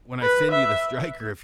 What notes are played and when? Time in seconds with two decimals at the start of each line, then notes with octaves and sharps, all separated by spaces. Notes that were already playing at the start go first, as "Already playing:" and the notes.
0.22 B4
0.51 E5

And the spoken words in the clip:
when I send you the striker, if